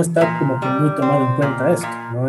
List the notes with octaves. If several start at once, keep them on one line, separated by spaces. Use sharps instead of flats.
A#2
G3
C4
A#2
A#2